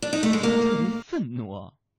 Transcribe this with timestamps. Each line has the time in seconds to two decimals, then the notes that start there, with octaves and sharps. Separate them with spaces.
0.02 D4
0.13 D#4
0.23 A3
0.33 G#3
0.43 A#3